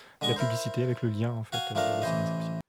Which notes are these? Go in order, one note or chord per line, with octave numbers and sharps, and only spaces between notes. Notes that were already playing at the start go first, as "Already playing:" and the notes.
D3 G#3 D#5 C#6
E4 A#4 C5
F#4 F5 G#5
F3 A3 D4 A#4 F5
A1 E3 C5 D#5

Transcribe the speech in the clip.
la publicité avec le lien en fait, vers le site d'inscription.